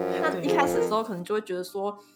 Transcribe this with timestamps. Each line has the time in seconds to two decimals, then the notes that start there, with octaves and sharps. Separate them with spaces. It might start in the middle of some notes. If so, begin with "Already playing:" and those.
Already playing: F#2 F3
0.18 A#4
0.45 F2 F3 G#4
0.75 A#4